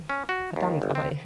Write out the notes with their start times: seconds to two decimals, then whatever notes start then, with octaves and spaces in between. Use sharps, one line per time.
0.09 C#4
0.29 F#4
0.56 D#2
0.82 G1
0.95 C4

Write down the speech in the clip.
verdammt, aber